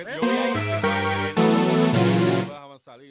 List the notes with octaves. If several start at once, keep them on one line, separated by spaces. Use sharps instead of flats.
A#3 B3 C5
G#2 E5 D7
G2 A#4 G5 C#6 B6
E3 F#3 A3 B3 A4
A#2 C#3 E3 F#3 F4